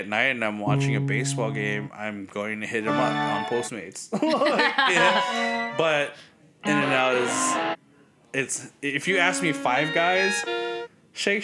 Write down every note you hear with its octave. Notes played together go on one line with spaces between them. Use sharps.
C#3
D3 A3 D4 F#5 A6
C5 C#5 F#5 B5
A#3 B6
D5
G#3
F#4 A4 C5 D5
G#4
B3 A#4
C4 D#4 C5 C#5 F5
A3 B3 E4 F#4 G#4 A4
C#4
A#4
G#5
F4 A#4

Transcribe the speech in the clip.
at night and I'm watching a baseball game, I'm going to hit them up on Postmates. Like, it- but In and Out is it's if you ask me Five Guys, Shake